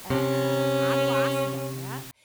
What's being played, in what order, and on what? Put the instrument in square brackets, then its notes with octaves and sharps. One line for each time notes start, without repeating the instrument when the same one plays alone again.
[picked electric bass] C3 [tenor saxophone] C#4